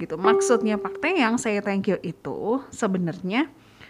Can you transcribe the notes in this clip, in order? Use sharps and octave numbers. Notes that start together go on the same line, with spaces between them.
G4 G5 D6